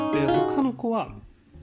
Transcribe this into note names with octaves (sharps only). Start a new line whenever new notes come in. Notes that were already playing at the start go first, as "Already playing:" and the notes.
Already playing: C#4 D#4
G#4
F4
F#4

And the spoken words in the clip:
で他の子は